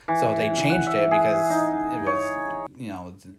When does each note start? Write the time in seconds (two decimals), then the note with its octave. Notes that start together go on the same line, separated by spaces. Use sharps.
0.08 E3
0.70 F#5
0.87 E5
1.11 G#4
1.50 D#4
2.06 C#5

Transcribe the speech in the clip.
So they changed it because it was you know